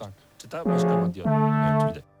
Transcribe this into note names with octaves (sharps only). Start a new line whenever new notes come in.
D2 C#3 F3 G#4
D3 A3